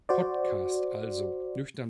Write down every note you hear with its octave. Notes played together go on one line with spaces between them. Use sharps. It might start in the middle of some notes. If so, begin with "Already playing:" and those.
F#4 C5 D5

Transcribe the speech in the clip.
Podcast also, nüchtern